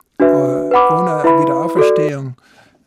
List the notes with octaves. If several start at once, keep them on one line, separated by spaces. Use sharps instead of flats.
D4 F#4 B4 E5
B4 F#5 B5 D6
E4 B4 E5 B5
F#4 A4 D5